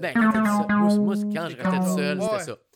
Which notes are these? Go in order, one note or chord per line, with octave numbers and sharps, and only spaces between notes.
A#3
A3
A3
G#3
G#3
F#3